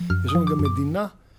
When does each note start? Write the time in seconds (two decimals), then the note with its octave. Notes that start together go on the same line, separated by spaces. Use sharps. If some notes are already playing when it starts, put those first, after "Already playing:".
Already playing: F3
0.10 F#2 F6
0.29 D#6
0.35 F3
0.47 D6
0.59 F#2
0.65 D6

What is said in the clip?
יש לנו גם מדינה